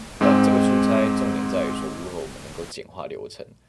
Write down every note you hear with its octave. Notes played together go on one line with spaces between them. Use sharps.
G#2 G#3 C4